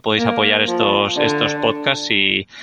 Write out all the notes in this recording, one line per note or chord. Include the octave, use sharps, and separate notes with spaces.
A#3
F3
D3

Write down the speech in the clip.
podéis apoyar estos, estos podcasts si